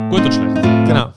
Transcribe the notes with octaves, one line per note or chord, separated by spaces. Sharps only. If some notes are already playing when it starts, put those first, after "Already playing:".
Already playing: A2
C4 D#4
D#4
A2 F4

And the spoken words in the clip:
Gut und schlecht lang. Genau.